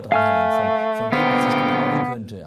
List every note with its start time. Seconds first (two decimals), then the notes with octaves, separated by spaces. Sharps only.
0.12 A3 F5 G#5 F6
1.12 A#2 D3 B3 C5 F5 G5